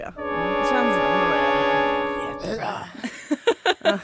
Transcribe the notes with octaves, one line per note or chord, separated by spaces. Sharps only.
C#4 D4 G#4 B4 C#5 D5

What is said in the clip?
jag. Mm. Det känns som att han har varit äh, nej, jättebra.